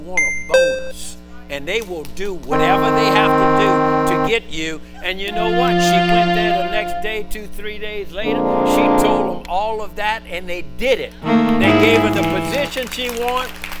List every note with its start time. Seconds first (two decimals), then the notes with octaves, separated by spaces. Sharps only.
0.17 C7
0.54 C5
2.51 D#3 C4
5.31 F3 F4
8.24 D3 F3 G#3 A#3 C4 D4
11.22 D#3 A3 A#3
11.61 G#2 E4 G#4
12.11 E3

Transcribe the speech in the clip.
want a bonus. And they will do whatever they have to do to get you. And you know what? She went there the next day, two, three days later. She told them all of that, and they did it. They gave her the position she wanted,